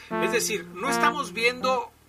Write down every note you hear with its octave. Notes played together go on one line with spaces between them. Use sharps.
F3 A3
F3 A#3
G3